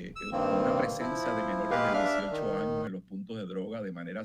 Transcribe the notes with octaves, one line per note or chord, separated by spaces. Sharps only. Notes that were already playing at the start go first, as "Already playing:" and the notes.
E6
G2 D#3 A#3 C4
F3 E4
G#3 A#3 G4 A#4 B4 F5
D4 E5 F6
D#3